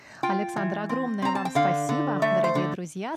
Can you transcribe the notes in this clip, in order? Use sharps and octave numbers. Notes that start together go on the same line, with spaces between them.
F4 G5
E3
C4
C4 A#5
A5
G5
D3 F5
D3
A3 E5
C5
D3